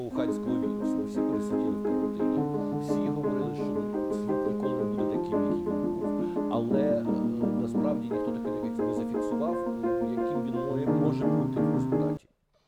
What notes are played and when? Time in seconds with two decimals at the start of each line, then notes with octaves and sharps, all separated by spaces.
0.11 C4 D#4
0.28 G#3
0.46 C4 D#4
0.62 G#3
0.80 C4 D#4
0.98 G#3
1.15 C4 D#4 G#4
1.33 G#3
1.50 C4 D#4 G#4
1.67 G#3
1.85 C4 D#4 G#4
2.02 G#3
2.19 C4 D#4 G#4
2.37 D3
2.54 G#3 D4
2.72 D3
2.89 G#3 D4
3.06 D3
3.23 G#3 D4
3.41 D3
3.58 G#3 D4
3.75 G#3
3.93 D#4 G4 C5
4.10 G#3
4.27 D#4 G4 C5
4.45 G#3
4.63 D#4 G4 C5
4.79 G#3
4.97 D#4 G4 C5
5.14 F3
5.32 G#3 D4
5.49 F3
5.66 G#3 D4
5.83 F3
6.01 G#3 D4
6.19 F3
6.36 G#3 D4
6.53 A#2
6.71 G3 A#3 D#4
6.88 A#2
7.05 G3 A#3 D#4
7.23 A#2
7.40 G3 A#3 D#4
7.57 A#2
7.74 G3 A#3 D#4
7.92 A#3
8.10 D#4 G#4 C5
8.26 A#3
8.44 D#4 G#4 C5
8.62 A#3
8.79 D#4 G#4 C5
8.96 A#3
9.14 D#4 G#4 C5
9.31 A#3
9.48 F4
9.53 C5
9.66 A#3
9.83 F4 C5
10.01 A#3
10.17 F4 C5
10.35 A#3
10.53 F4 C5
10.70 C3
10.86 D#3 A#3 D4 G#4
11.05 C3
11.22 D#3 A#3 D4 G#4
11.39 C3
11.56 D#3 A#3 D4 G#4
11.74 C3
11.92 D#3 A#3 D4 G#4